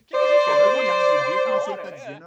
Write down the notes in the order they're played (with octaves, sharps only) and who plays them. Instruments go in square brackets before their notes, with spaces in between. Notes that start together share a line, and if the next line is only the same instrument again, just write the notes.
[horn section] C5 D5